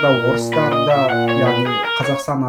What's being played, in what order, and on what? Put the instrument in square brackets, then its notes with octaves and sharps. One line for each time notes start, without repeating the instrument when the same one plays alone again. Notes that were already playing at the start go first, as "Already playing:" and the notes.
Already playing: [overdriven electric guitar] A#4
[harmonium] G#2
A#2
[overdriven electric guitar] B4
D#5
[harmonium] A#2 [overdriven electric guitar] E5
[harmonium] B2
[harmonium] A#2 [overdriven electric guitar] F#5
[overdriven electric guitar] C#5
B4
G#4
A#4
C#5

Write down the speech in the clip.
да орыстар да яғни қазақстан